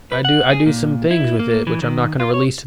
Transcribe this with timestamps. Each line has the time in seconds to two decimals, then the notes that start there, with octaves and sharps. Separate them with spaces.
0.12 B4
0.25 F#5
0.50 G#4
0.66 A#2
1.11 E4
1.39 A#3
1.67 E3
1.82 D#3
2.20 F4
2.34 C#5